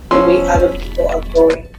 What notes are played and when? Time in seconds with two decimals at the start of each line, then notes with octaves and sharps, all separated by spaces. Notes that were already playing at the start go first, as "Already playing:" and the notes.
0.11 F3 C#4 C6 E6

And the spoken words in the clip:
the way other people are going.